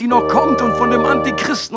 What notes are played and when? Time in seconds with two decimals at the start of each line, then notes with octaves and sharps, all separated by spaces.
0.10 D#2 D5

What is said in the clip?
die noch kommt und von dem Antichristen